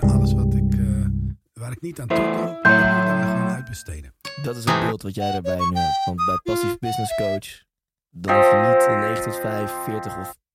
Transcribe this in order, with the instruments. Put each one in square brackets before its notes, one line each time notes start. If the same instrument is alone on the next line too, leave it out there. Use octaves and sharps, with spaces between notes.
[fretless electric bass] C2 G2 G3 G#3
[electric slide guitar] E2 A3 C5 [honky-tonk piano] E4
[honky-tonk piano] A2 E5 C6 [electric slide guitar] F#3 C#5 [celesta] G6
[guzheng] C#5
[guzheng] C3 E3 A3 [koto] C4 D#4 G#4
[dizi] F#5
C#5
C#6
G5
D#6
F4
F#5
E5
[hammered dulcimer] F3 C4 C5 D#5